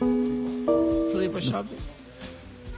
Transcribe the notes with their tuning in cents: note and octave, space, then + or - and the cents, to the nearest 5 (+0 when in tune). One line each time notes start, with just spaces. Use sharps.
B3 +10 G#4 +0
E4 -10 A#4 +10 D5 +0